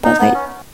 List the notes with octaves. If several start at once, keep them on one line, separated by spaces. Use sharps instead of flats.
D#4
B3
C#4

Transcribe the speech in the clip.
but like